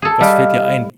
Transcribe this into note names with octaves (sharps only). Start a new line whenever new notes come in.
G#4 A4
G3 D#5 F5 F6